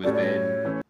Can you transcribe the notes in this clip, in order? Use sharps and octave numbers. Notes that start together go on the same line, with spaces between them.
A2 G3 C#4 F#4 A4 D5
D5
C#5
E3 A3 C#4